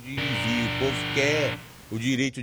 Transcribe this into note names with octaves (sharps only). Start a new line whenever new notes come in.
D4 A#4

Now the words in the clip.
de ir e vir, o povo quer o direito